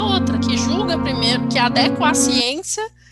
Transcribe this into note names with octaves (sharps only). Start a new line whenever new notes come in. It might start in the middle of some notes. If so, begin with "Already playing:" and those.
Already playing: F#1 F#2 C#3 A#3 C4
G1 F2 C#3
A#1 G#2 B3 C#4
B3 C#4